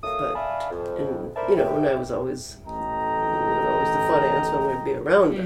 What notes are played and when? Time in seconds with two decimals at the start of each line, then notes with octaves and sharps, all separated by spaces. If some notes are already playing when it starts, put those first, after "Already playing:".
0.04 F#3 A#3 A4 E5 D#6
0.36 D5 E5 F5 G#5 A5 B5
0.71 F2
1.36 A#4 C5 D5 E5 A5 B5
1.57 G#2 G4 E5
2.67 A1 E3 A4 D#5 G5 A#5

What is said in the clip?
but and you know, and I was always we were always the fun aunts when we'd be around Mhm.